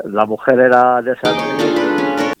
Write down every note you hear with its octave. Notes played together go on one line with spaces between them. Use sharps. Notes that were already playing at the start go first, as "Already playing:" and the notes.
D#4 G#4 G5 D6
C#5
D4 F4 G#4 A4
B4
C#4
D4 A4 A#4 C#5